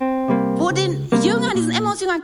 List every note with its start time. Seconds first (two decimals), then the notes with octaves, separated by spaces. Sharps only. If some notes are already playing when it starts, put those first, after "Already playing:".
Already playing: C4
0.28 C3 G3 A#3
0.70 C#2
1.12 C3 G3 A#3
1.55 A#2